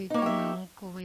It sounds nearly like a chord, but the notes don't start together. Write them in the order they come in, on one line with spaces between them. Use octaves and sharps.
D#4 A#3 C#5 G4 E5